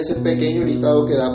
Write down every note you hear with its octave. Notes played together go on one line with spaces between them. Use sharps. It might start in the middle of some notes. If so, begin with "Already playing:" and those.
C4
B2 B3
B2